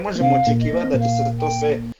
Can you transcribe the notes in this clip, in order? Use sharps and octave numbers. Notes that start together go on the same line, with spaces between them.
A#3
C3 C4 F5
A#2 A#3
D#5
A#3
C4
A#2 A#3
F5
G5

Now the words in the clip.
možemo očekivati da će se to sve